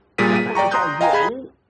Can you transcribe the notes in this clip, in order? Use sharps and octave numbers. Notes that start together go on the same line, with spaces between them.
A#2 G3 G#4 A#4 B6 D#7
D#7
D5 G5 A#5 C#6
A#5 C6 D#6 F#6 G6
D#5 F5 G5 G#5 A#5
G#4 B5 G#6